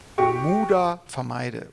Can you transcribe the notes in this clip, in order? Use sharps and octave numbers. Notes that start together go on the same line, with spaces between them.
F#4 G4 C#6